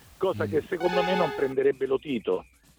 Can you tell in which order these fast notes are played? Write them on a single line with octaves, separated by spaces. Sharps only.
F#5 G#5 A5 G#4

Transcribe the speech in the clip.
cosa mm. che secondo me non prenderebbe lo Tito